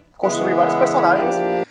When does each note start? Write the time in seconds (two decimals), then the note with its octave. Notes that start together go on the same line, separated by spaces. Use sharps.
0.23 C#3 E3 G#3 B3 E4
1.16 F3 A#3 D4 G4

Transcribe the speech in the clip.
construir vários personagens